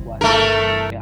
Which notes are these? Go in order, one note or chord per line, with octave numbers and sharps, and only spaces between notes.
A3 A#4